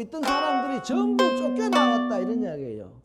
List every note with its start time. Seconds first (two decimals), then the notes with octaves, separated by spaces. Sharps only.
0.23 C#3 C4 F#4
0.44 F#5
0.93 B3
1.19 C5
1.73 F#4 D5